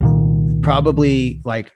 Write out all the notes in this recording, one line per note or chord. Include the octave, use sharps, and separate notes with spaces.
C2 A#2 D#3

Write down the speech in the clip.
Probably like